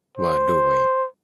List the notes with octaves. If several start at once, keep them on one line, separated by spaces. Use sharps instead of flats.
C5